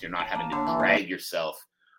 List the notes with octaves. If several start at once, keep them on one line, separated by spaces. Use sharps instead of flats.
A5
A#3
D3
E3
A#2